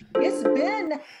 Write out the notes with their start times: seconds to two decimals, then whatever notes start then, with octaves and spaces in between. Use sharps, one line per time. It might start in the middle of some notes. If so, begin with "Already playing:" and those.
0.15 D4 F4 A4 C5
0.45 D4 F4 A4 C5